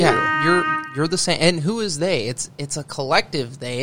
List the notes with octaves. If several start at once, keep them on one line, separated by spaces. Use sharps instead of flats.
D#4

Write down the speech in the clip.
Yeah, you're you're the same. And who is they? It's it's a collective they.